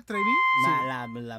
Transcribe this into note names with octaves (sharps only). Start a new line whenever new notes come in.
C6